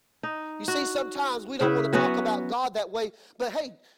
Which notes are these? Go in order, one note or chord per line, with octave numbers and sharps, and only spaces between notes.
D#4
F#4
C#3 E4 B4
F#3 B3 C#4 F#4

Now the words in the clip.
You see, sometimes we don't want to talk about God that way, but hey,